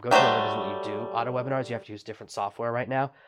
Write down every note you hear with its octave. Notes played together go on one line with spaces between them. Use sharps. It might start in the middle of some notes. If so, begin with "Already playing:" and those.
F#3 G3 A3 F#4 C5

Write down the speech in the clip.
GoToWebinar doesn't let you do auto webinars. You have to use different software right now.